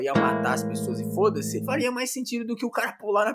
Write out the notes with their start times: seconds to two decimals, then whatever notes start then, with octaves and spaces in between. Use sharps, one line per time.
0.15 A2 E3 G#3 A#3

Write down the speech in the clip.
ia matar as pessoas e foda-se, faria mais sentido do que o cara pular na